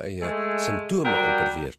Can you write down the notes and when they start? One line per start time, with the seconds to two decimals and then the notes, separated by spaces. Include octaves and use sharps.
0.21 G#3 A3
1.04 F#3 G3 A#4 G5